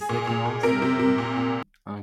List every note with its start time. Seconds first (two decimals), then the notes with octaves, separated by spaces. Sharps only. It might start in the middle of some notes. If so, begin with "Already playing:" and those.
Already playing: G#4
0.09 A#2
0.27 A#2
0.45 A#2
0.63 C3 A#4
0.82 C3
0.99 C3
1.18 A#2
1.36 A#2